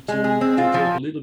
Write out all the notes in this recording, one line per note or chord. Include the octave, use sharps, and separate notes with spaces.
G#3
G#4
C4
F4
F3